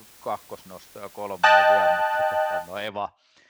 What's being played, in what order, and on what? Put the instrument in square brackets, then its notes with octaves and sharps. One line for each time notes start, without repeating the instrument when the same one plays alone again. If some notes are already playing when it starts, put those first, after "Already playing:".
[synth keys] D#5 G5 A5 F#6